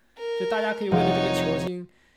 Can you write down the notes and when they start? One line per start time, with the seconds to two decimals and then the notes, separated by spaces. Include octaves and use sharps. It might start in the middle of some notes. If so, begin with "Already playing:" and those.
0.18 A#4
0.91 F1 F3 D#4 C#5 F#5